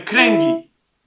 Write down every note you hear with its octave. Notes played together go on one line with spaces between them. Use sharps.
E4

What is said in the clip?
kręgi.